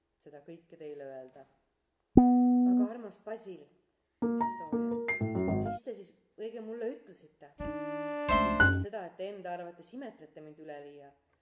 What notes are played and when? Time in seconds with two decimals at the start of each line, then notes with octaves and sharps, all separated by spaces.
2.17 B3
4.22 A#3
4.41 A#5
4.72 A#3
4.91 A#4
5.08 C7
5.20 A2
5.35 F#2
5.48 G#1
5.66 F5
7.60 D#3 D4 D#4
8.29 C#2 A3 C5 E5 C6
8.60 F#2 E3 F#6